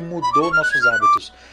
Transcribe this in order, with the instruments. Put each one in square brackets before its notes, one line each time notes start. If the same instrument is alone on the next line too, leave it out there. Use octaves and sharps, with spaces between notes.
[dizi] B5
D6
C#6
F6
F#6
G#6
F6
F#6
D6